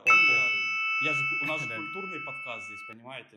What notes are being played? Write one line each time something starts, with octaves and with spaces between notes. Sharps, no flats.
E6 C#7 E7